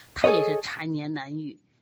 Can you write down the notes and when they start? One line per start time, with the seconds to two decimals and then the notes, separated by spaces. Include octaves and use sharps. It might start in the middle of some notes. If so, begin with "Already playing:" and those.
0.24 G#4 A4 B4 C#5 D#5